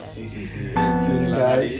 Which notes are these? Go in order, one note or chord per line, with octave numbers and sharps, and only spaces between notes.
F2 B3 A5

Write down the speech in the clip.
sí, sí, sí. El, El el de la guy, nariz.